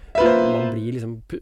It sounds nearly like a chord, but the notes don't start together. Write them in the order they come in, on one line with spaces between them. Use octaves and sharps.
E5 B4 F4 A#3 C5